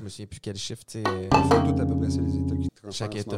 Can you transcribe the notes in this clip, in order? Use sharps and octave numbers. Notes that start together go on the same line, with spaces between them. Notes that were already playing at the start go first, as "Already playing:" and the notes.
F#4
F2 C#3 G3 A5
D#3 A3 A#3